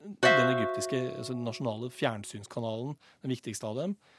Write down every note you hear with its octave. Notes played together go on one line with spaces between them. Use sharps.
F#4 C5 D5 E5 F5